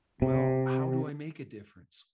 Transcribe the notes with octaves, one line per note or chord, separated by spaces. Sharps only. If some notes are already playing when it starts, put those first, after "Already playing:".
C3